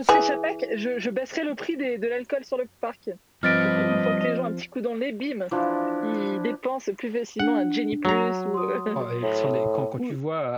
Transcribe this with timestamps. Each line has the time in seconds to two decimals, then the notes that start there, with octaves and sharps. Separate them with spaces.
0.09 E3 G#4
3.43 F3 G3 C4 B4 D#5 F6 A6 D7
5.51 E3 F3 D4
7.40 D4 F#5
8.05 F#3 A#5
8.54 C6 D#6
9.22 A2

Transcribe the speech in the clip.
serai chapac, je, je baisserai le prix des- de l'alcool sur le parc. Une fois que les gens ont un petit coup dans le nez, bim, ils dépensent plus facilement un Jenny Plus ou. euh, Oh, et sur les- quand, quand tu vois